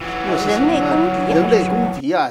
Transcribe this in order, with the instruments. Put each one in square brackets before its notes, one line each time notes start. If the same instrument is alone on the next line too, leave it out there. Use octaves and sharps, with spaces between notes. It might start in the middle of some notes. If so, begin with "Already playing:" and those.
[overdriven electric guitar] E3 F#3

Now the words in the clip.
又是什么人类公敌啊？